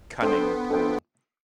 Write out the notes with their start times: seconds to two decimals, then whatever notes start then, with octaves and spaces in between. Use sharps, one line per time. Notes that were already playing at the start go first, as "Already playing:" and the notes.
0.22 B3 D4 A4 C5 G5
0.70 D4 A4 C5 G5